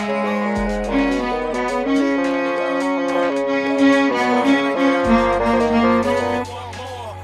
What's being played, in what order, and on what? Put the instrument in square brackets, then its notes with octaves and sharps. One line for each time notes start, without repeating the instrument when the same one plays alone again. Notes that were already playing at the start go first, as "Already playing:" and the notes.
Already playing: [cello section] G#3
[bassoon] C#3
G#2
A#2
G#2
[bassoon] A#2 [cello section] C#4
[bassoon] B2
[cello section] B3
[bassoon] D#3
[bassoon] B2 [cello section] B3
[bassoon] C#3
[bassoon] D#3 [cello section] C#4
[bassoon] C#3
F3
F#3
F3
F3
C#3
[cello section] C#4
C#4
[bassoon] B2 [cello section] B3
[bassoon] A#2
[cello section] C#4
[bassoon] C#3
[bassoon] F3 [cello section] C#4
[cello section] A#3
[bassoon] A#2 [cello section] A#3
[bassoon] F3
D#3
[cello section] A#3
[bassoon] F3
[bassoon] C#3 [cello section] B3
[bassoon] A#2